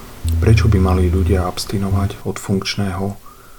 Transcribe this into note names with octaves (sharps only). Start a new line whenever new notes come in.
E2
F#2